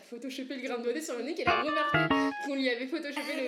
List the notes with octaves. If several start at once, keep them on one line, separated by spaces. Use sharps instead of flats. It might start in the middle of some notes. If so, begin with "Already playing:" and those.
F4 F#4 G#4 D5
D5
D#3 G#4 E5 F5
C#4 A4 D#5 A#5 C#6
G#5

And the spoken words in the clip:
photoshopé le grain de beauté sur le nez qu'elle a remarqué qu'on lui avait photoshopé elle le.